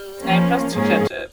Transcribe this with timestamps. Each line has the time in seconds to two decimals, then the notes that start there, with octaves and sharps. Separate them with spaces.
0.22 F3 A#3 C#4
0.73 G#2 F3 A#3 C#4 G#4